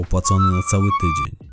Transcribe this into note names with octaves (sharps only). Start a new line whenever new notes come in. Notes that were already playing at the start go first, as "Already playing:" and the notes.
C#6
E6
D6
D6
D6
C#6
D6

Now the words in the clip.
opłacony na cały tydzień.